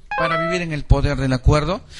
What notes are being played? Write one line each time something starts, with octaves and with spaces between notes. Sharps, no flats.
G#5
C5
D6
E5